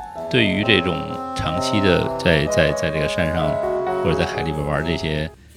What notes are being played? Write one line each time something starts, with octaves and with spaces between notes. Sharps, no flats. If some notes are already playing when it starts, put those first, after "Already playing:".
Already playing: F#5 G#5 A5
E2 E5
D#5
C4 C#5
C4
D#5
C3 C#5
E3
G#3 D#5
C#5
D#5
G#3
F#5
C#3 E5
F#4
F#3 F#4
G#4
F#4
F#3 G#4
C3